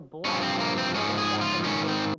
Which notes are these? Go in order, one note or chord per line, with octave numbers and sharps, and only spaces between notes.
G2 F3 C#4
C4
A#3
C4
G#2 F3 C#4
G#4
F4
G#2 D#3 C#4
C4